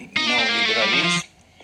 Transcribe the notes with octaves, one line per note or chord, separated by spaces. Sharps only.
D#4
D4
C4
A#3
A3
G3
F3
F3